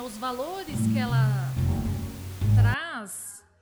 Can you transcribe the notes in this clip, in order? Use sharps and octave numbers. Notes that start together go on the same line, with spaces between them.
A2 G3
C3
F1 D#2
F#2
G#1